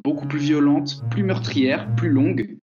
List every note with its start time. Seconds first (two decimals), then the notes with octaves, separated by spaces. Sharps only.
0.11 C#3
0.98 A#2
1.42 G#2
1.84 A#2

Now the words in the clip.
beaucoup plus violente, plus meurtrière, plus longue